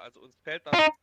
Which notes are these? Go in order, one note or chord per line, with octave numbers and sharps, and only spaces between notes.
F4
D#4